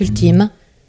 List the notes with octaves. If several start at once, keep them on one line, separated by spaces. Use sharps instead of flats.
G#2
D#3
A#2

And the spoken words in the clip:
ultime,